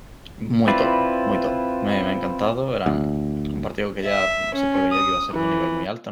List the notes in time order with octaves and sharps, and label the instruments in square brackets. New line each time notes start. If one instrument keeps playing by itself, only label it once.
[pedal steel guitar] C4 E4 F4 B4 D5
[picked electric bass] D2
[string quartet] E5
C#4
D#6
E3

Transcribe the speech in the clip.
Muy top, muy top. Me, ha encantado. Era un partido que ya se preveía que iba a ser de un nivel muy alto,